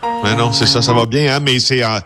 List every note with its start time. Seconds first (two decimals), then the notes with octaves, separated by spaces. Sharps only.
0.03 A#3 A#5
0.31 C#3
0.60 C#3
0.88 E3 B5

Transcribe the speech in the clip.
Mais non, c'est ça, ça va bien, hein, mais c'est,